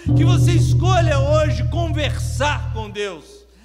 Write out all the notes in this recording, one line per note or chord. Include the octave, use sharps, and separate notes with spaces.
D#1 B2 D4